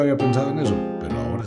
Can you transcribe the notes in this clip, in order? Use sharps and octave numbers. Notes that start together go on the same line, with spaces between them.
A#2 G4
F3 G#3 C4
A#2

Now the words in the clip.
había pensado en eso, pero ahora